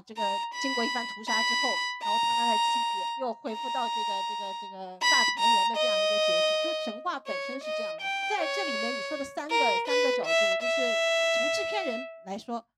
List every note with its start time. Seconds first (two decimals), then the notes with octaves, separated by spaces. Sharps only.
0.17 A#5
0.54 B5
1.28 B5
2.03 A#5
3.52 A#5
5.03 B5
5.40 A#5
5.77 D#5
7.27 C#5
7.64 D#5
8.01 G5
8.39 C#5
9.50 A#4
9.88 B4
10.26 E5
10.63 E5